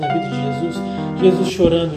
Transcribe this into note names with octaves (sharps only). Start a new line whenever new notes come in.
F#5
G3 F5
B3
B3
G3
D#3
B3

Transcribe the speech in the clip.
na vida de Jesus, Jesus chorando,